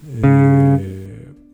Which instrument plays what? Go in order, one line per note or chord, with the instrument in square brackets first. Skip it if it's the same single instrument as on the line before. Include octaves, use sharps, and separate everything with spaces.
[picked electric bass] C#3